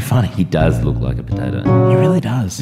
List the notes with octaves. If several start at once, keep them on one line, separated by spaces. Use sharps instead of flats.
A#1
G2
A#2 C#3 F#3 C#4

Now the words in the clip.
funny. He does look like a potato. He really does.